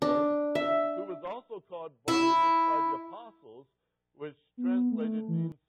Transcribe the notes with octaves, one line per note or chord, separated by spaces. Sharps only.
D4
E5
E4
B3
A3
E3